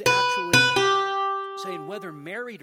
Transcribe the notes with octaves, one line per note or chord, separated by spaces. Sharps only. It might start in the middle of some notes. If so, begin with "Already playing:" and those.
B4
B4
G4